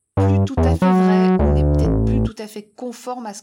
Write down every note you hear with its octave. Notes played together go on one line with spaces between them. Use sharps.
G2
E2
F#3
D2
A1